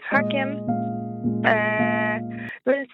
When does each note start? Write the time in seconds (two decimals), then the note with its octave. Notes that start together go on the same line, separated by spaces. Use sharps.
0.12 A#2 G#3 D#5
0.67 A#2 G#3 F5
1.24 A#2 G#3
1.79 A#2 G#3 F5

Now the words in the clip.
z hakiem. E, więc